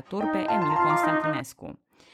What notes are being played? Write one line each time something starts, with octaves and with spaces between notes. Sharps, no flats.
D#4 D#5 G5
F4 F5 A5
A5 C6
A#5
F4 A5 C6
A#5 D6
D#4
D#4